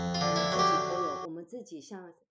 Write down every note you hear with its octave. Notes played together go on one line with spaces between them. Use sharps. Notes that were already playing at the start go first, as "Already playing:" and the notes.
Already playing: F2
F4
D3
E4
F#3
G4